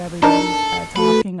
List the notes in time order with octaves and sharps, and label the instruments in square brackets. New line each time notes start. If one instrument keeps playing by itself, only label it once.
[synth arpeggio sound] D4 D#4 A#4 [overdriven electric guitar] A4
[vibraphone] A3 F#4 A4 [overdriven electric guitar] B4